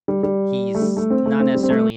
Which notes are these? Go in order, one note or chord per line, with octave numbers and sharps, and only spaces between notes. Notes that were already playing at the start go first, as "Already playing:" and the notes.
G3
G3
A3
G3
A3
C4
A3
C4
G3
C4
A3